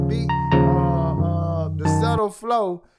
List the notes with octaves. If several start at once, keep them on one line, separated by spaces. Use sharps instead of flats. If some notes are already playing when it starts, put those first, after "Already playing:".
Already playing: D#2 C#3 F3
A#5
D#2 C#3 F3 A#5
F#2 D#3
F#2 D#3 A5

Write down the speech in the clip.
beat, uh, uh, the subtle flow.